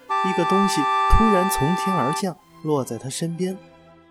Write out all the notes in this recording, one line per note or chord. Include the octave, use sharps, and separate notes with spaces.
G4 A5 D6